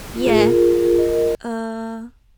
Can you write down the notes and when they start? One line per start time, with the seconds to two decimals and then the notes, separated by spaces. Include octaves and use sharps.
0.16 F4
0.26 G#4
0.37 F4 A#4
0.99 A#4 D#5